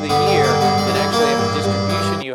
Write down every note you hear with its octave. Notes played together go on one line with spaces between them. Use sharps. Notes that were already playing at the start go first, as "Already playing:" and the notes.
Already playing: G2
D3 B3
G3
G2
A#3
G2 B3
G3
E3
G3
E3 A#3
G2
G2
E3